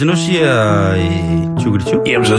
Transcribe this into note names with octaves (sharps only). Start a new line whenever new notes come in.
E3
E4
E3
E3
E3
B2
A3
F#4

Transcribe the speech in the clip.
jeg nu siger øh, tjukkedi tjuk, Jamen, så